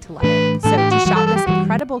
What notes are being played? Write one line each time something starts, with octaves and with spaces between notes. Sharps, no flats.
A2 E3 A3 D4 B4
A2 E3 A3 D4 A4
G4
F#4
G2 E3 G3 F#4
A4
A4
G4
G2 E3 G3 F#4